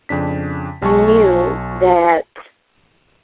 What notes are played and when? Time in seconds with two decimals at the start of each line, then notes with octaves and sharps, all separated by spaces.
0.09 F2 C#3 D4 B6
0.82 B1 G#5 A5 C#6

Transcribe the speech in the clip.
knew that